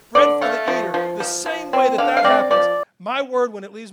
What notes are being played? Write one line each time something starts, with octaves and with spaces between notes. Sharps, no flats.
D3 D5
A3 F5
F3
F3
F3
F3
C4
D3 F5
F5
C4 D5
F3 D5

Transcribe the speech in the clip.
bread for the eater, the same way that that happens, my word, when it leaves